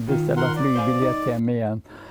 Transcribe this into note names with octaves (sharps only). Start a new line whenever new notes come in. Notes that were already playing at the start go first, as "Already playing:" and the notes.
D#3 F4
A#4 F#5 C6
D5
C5 F5 G#5
D#4